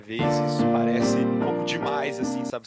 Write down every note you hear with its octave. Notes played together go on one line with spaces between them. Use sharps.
D3 A#3 F4 D5
A#2 A#3 F4 D5
A#2 G3 C4 G4 D5
F3 D4 A#4 D5
A#3 G4 A#4 D5
C3 A#3 D4